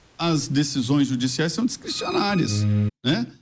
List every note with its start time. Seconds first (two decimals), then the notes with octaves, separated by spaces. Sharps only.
1.84 D#6
2.41 G#2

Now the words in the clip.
as decisões judiciais são discricionárias, né?